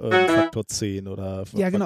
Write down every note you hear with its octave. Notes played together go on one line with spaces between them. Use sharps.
F#3 F#4
E3 E4